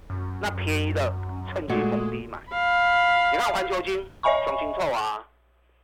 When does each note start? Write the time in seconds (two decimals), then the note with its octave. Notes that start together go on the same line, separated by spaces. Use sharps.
0.10 F#2
1.69 A#2 G#3 A3 F#4
2.51 F5 B5
4.23 C#5 D#5 E5 G#5 B5 C#6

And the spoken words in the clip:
那便宜的趁机逢低买。你看环球晶熊清臭啊，